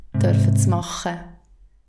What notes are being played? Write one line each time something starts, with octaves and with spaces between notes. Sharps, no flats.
G#2 C3